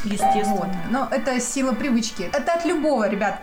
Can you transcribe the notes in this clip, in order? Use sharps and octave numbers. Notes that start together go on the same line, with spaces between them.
D#5 G5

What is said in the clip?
Естественно. Вот. Но это сила привычки. Это от любого, ребят.